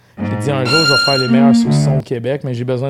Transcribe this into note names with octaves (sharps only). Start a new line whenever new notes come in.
G#2
F6
A#3
D2